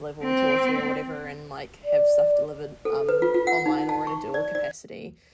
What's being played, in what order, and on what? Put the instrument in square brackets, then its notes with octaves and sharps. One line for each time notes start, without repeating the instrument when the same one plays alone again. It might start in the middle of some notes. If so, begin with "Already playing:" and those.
[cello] C4
[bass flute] D5
[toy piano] A4
B4
F4
F4
F#5
D#4
A5
C#6
D5
D5